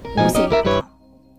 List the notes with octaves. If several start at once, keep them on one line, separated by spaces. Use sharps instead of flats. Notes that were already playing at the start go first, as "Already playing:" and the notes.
A#4
B2 F3 D#4 G#5
C#4 D#4 G4 D#5
E4 A#4 E5
G2 E4 G4 B4 C#5